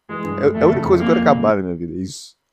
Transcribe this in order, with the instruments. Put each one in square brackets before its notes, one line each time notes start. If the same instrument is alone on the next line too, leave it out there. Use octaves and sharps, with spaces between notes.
[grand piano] E3 [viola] G#3
[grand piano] G2
A3
[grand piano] F2 [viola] A3
[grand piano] C#3
F2
[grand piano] F3 [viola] A#3
[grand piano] F2
C#3